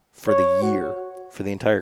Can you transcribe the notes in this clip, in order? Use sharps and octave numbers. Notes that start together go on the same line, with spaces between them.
C#5
F#4